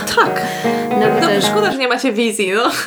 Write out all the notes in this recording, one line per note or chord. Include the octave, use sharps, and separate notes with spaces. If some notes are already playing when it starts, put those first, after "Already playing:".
Already playing: G#2 G#3 A#3
D#3 F#3
G#2 A#3
B3
D#3 F#3
A#3
G#2 G#3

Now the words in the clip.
Tak. No bo Dobrze, szkoda, że nie macie wizji, no.